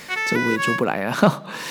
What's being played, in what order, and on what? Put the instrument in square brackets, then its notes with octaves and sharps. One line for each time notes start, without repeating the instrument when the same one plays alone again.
[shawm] F#4
A4
B4
C#5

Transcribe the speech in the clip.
这我也做不来啊。